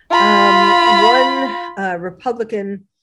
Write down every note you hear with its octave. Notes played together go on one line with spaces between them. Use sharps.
F4 B5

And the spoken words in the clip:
Um, one uh, Republican